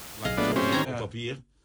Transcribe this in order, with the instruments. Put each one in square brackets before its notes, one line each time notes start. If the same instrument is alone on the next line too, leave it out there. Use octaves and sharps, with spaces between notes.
[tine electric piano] B1 [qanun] G#4 D#5 F5
[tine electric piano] A#2 F#3 A3 [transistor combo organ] B3 D4
[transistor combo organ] C4 C#4 [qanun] G4
[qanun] D#3 C#5 A#5